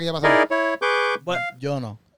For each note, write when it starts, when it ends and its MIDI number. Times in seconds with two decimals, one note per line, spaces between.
0.24 0.43 63
0.24 0.43 64
0.24 0.43 68
0.24 0.43 70
0.24 0.43 74
0.24 0.43 75
0.51 0.74 64
0.51 0.74 73
0.82 1.15 68
0.82 1.15 71
0.82 1.15 85
0.82 1.15 86
0.82 1.15 91
1.34 1.49 77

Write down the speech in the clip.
que ya ha pasado? Bueno, Yo no.